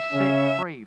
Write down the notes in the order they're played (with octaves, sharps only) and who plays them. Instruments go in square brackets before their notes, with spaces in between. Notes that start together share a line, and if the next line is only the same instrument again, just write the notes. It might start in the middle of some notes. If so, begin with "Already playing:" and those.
Already playing: [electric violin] E5
[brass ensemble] C#3 C#4